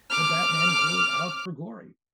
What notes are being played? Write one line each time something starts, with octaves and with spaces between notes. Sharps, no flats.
D6 F6